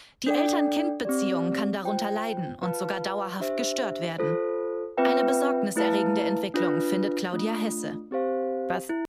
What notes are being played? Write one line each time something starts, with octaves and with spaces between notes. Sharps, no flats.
D4 A4 D5 G5
C4 G4 D5
F4 C5 G5
F4 B4 F5 A5
D4 G4 C5 E5
F4 A4 C5
C4 F4 B4 E5 G5
A3 E4 B4 F5 A5
D4 F4 B4
A3 D4 F4
C4 G4 C5 F5
E4